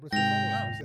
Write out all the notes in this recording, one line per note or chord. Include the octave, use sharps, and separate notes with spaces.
G#2 C3 G5 A#6 F7